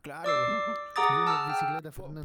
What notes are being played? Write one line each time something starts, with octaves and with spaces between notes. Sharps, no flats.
D5 D6 E6 C7
G#4 F#5 A#5 D6 D#6 A6
A5 E6 F6
G5